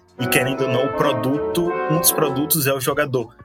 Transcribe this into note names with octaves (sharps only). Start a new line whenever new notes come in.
C3 F#3 B3 E4
A3 C4 E4 A4
A3 C4 D#4
A2 F#3 A3 D#4
G3 C4 F#4 C5
C3 F#3 B3 E4 A4